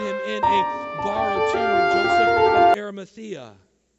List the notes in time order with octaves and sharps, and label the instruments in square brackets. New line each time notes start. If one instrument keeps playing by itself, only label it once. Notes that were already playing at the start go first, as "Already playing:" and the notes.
Already playing: [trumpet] C5
[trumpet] D5 [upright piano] A#5
[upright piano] A5
G5
A4
[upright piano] G4 [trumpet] F5
[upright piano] F4
F4
G4
F4
A#4
A4
G4
F4